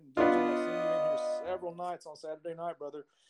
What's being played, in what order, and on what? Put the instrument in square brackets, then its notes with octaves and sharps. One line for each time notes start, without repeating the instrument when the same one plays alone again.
[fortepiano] B3 D4 F4 [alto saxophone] D#5